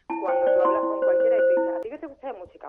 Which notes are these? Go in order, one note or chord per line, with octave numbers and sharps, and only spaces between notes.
E4 A5
C5 G5
C5 D5
E4 C6
E4
C5
C5
C5
E4